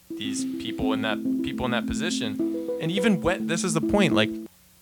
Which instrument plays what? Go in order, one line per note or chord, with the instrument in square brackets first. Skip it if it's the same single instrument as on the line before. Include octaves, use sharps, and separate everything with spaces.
[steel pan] E4
C4
C4
E4
E4
C4
A3
E4
C4
E4
A3
A3
C4
A3
C4
C4
E4
B4
B4
E4
B4
A3
E4
A3
A3
A3
E4
A3
E4
E4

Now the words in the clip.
these people in that people in that position. And even when this is the point, like